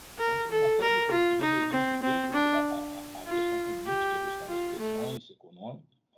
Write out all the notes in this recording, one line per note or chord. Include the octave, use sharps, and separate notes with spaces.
A#4
A4
A#4
F4
D#4
C4
C4
D4
F4
G4
F4
A3